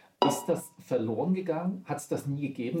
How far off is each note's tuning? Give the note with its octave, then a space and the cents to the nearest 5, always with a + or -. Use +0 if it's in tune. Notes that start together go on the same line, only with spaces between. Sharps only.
B5 -40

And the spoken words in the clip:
Ist das verloren gegangen? Hat es das nie gegeben?